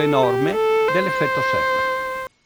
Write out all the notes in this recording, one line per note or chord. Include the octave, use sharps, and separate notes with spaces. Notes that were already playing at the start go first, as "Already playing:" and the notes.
Already playing: A4
G4
A4
C5